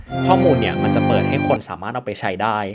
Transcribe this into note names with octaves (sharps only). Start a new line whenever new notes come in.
F2 C3 F3 F5
G5
G1 G2 F3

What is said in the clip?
ข้อมูลเนี่ยมันจะเปิดให้คนสามารถเอาไปใช้ได้